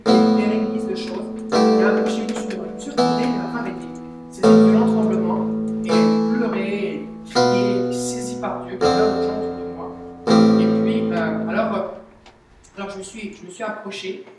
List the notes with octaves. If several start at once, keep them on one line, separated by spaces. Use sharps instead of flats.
A2 F3 B3 E4
G2 D3 A3 E4 G4
E3 B3 E4
A1 A2 F3 A3
E3 A3 E4
B2 B3 F4 B4
F2 D3 F3 C4
A1 A2 F3 C4 G4